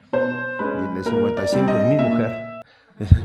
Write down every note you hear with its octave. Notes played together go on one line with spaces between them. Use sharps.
B2 C5
G#3 C#4 B4
A#2 A#4
D5
G3 C4
D#5
A#2 E5